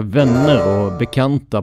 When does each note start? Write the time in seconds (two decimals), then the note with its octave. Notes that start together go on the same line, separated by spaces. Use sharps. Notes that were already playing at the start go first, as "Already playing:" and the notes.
0.19 F2
0.27 F#2
0.35 D#3
0.43 D3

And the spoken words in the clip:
vänner och bekanta